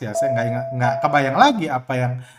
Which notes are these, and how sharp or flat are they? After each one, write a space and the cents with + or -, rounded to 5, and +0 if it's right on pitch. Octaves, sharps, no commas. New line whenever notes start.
E5 +25
E5 +40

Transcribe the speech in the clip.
Ya saya nggak nggak kebayang lagi apa yang